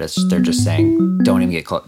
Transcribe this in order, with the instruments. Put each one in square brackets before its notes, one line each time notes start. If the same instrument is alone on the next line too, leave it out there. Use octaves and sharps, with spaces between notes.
[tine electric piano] F#3
B3
G#2
E4
F#3
B3